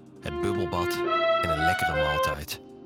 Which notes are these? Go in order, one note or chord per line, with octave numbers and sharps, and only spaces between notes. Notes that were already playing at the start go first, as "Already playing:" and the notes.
F4
F4
E5
F#5
C5